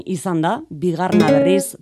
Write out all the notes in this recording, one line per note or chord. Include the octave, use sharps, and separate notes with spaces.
G#3
G#4
C#4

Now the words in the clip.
izan da, bigarna berriz